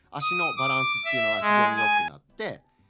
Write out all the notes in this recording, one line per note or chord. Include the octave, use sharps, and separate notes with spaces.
D#6
D6
E5
G#3
G#5